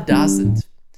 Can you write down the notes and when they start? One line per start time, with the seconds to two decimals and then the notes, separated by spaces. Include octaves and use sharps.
0.10 G3 D4
0.44 A2